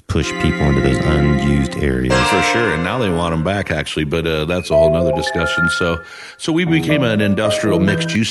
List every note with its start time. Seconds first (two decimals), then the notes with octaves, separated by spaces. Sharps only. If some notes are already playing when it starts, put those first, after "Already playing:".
0.21 F3 C4 D#4 F4 G4 C5 B6
2.10 D3 A#3 C5
4.50 D#7
4.72 E5
4.85 G4
5.01 C5
5.13 G#5
5.27 A6
5.39 F6
5.57 F6
6.66 E2
6.89 D5
7.45 D#5
7.66 E3
7.88 G6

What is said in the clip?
push people into those unused areas. For sure, and now they want them back actually, but uh, that's a whole nother discussion. So, so we became an industrial mixed use